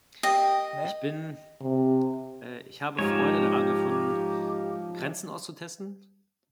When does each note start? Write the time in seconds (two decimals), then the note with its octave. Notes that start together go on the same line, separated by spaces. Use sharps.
0.23 G4 A#4 D#5 G5
1.61 C3
2.99 G#2 F3 D#4 G4 C#5